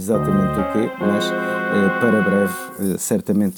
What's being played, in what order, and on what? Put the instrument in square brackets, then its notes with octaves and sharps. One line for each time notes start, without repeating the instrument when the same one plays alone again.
[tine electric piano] D2 [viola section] C4 C5 [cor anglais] D#5
[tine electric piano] C#4
[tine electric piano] F3 G#3 [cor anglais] F#4